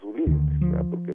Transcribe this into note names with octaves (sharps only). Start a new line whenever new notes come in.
D2 D3 D#3
F3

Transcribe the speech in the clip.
sus límites, porque